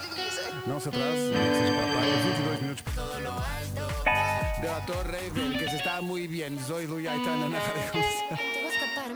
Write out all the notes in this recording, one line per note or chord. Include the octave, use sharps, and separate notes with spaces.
F#4
B3
F#2 D3 G6
A#2 C#5
D#5 F#5 G#5 A5 B5
C4
D5
F#5
C#5
B3
G#3
G#4
A#4
A#5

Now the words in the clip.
Não se atrase, nem que seja para a praia. 22 minutos de la Torre Eiffel, que se está muito bem. Soy Luis Aitana na Rádio Comercial.